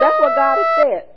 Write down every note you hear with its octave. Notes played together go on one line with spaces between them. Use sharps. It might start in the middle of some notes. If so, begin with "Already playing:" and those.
Already playing: D#5
E5